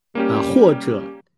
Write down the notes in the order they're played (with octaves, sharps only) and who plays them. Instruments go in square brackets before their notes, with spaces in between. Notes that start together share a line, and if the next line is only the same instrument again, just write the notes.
[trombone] G3 [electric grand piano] A#3 C#4 G4